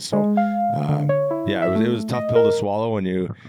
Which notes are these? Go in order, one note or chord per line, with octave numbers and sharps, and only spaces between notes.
G#3
F5
D3
C#5
E4
E5
A3
D#5
A#4